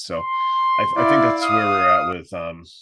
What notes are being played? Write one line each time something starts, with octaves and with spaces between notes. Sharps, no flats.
C6
E4 D5 F5
F5 D#6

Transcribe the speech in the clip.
So I, I, think that's where we're at with um,